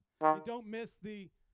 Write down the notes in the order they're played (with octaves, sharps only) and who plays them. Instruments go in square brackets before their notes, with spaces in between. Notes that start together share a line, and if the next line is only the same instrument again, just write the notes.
[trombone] D#3